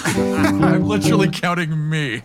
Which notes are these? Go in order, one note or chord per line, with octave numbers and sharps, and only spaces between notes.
G3 B3
G2
D#3 F#3
G2
D#3 F#3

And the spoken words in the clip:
I'm literally counting me.